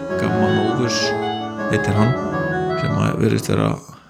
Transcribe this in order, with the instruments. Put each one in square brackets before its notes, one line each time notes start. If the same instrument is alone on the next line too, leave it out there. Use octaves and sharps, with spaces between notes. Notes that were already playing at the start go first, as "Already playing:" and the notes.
Already playing: [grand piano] E2 E3 [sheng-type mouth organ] C#4
[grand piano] F#2 F#3 [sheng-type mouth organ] C#5
[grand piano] G#2 G#3
[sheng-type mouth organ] F#4
[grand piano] A2 A3
[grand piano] A2 A3 [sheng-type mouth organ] F#5
[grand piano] G#2 G#3 [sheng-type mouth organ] D4
[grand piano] A3 [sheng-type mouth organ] C#5
[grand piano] G#3
[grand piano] A2 A3 [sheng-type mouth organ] G#4
[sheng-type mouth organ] F#5
D4
[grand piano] G#2 G#3 [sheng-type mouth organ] C#5
[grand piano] D2 D3 [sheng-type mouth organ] G#4
[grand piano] C#2 C#3
[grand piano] G#2 G#3 [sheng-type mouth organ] E5
[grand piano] F#2 F#3
[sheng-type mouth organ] D4
[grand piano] G#2 G#3
D3
[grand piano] E2 E3 [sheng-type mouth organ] C#5
[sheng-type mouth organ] F#4
E5
D4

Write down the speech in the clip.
Gamma Novus heitir hann sem verðist vera